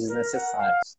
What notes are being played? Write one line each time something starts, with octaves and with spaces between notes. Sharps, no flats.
A#4
F#5
F5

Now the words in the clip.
desnecessárias.